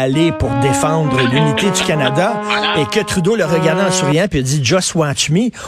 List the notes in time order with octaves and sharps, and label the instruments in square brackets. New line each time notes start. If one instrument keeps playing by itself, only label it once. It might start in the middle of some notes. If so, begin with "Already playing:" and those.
[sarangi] D#4
C#4
C4
A3
F#3
G#3
G#3
F#3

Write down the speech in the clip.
aller pour défendre l'unité du Canada, Voilà. et que Trudeau le regardait en souriant puis a dit Just watch me,